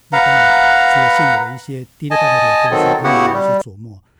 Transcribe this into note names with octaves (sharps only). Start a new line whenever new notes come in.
B4 F5 F#5 A#5
D#5 G#5 A5
D#3 F#3 C4 A4
C#3 B3 E4 F#4 G4 F#5
G3